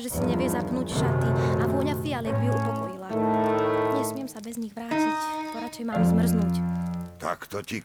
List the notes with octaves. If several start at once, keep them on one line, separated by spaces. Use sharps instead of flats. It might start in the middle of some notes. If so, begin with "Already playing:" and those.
E2 G2 D#3 F3
A#1 F#2 C3 D#3 A3
A2 C#4
A2 D#3 A3
D#4
F2 D5 F5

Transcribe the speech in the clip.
že si nevie zapnúť šaty a vôňa fialiek by ju upokojila. Nesmiem sa bez nich vrátiť, to radšej mám zmrznúť. Tak to ti